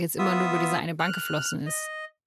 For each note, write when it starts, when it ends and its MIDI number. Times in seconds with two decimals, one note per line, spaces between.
0.19 0.78 59
0.19 0.78 65
0.19 0.78 76
0.19 0.78 87
0.19 0.78 88
0.99 1.52 89
0.99 1.52 90
1.66 2.05 75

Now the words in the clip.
jetzt immer nur über diese eine Bank geflossen ist.